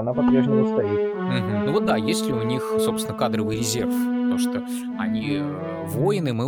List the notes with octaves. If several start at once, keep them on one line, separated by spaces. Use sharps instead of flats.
B3
A3
G#3
F#3
G#3
A3
B3
A3
D3
E3
D3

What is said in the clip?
она по-прежнему стоит. Угу. Ну вот да, есть ли у них, собственно, кадровый резерв? Потому что они э, воины мы